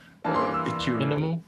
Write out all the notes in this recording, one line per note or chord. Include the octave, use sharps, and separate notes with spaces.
G2 E3 A#3 A5
C6
D6
E6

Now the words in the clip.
uh, ethereal Minimal?